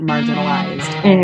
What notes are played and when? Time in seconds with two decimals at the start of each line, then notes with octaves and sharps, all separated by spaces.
0.09 A#3
0.33 F#3
0.79 C#3
0.84 D#3